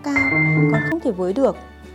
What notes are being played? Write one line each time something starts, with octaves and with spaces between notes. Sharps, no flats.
C7
D#3
D3
A6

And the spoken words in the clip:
cao, con không thể với được.